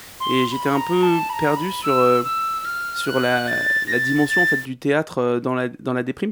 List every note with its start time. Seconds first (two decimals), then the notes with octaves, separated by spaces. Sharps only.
0.20 C6
0.47 C6
0.52 B5
0.75 A#5
1.02 A5
1.29 B5
1.33 A#5
1.56 B5
1.83 E6
2.24 E6
2.65 F6
3.06 F#6
3.47 A6
3.87 A#6
3.92 A6
4.28 A6